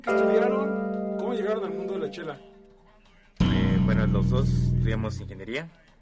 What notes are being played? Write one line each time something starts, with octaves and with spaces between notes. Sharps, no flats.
G3 A3 G4 B4 D#5 F5
E1 F#2 D#3